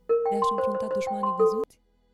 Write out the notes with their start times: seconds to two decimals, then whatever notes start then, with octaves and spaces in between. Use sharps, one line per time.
0.09 A#4
0.26 G5
0.42 C6
0.58 C5
0.75 C5
0.91 C5
1.07 G5
1.23 C6
1.40 A4